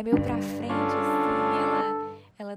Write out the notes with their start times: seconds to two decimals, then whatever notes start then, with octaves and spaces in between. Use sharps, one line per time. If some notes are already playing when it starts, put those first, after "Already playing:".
0.12 G2 D3
0.69 C#4 D4 F4 A4